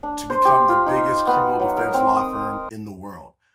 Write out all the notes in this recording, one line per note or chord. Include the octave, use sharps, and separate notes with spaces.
D4
C5
G4
F4
D#4
B3
F#3
A#4
C4
D#6